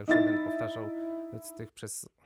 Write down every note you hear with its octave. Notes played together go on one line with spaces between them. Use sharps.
D#4 E4 A6